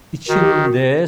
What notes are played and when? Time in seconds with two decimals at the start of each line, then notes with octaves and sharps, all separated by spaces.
0.28 D#3 F#4
0.40 G4
0.51 F#4
0.63 F#4